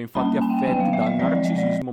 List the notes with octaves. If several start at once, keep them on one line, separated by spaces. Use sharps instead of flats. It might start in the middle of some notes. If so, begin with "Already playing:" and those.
G3 A#3 C#4 B5
G#5
G5
G#5
D#3 F#3 B3 G5
F5
E5
D#5
F3 G#3 C4 D5
D#5
D#5
D5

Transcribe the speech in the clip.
infatti affetti da narcisismo